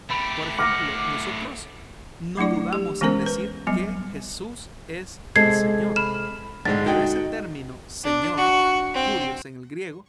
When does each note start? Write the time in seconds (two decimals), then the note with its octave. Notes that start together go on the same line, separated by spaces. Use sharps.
0.10 A3 G4 B5 D7
0.59 A2 F#5 D6 F6 A#6
2.37 F#3 A3 D4 E4 D5
2.73 G4
3.01 E3 G#3 B3 C#4 A#4 C5
3.26 B4
3.67 F#3 G3 B3
5.36 C3 G#3 A4 G#6 C7
5.96 B5 F6 E7
6.65 A#1 G#2 D3 G#3 A6
6.86 D#4 F#4 G5
8.04 D4
8.37 F#4
8.94 C4